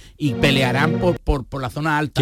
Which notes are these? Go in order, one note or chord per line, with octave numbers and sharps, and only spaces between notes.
A#2 F#3 A#3 A#4